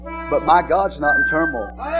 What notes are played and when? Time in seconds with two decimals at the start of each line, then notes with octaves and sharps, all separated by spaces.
0.04 E4
1.03 G6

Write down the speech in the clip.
but my God's not in turmoil.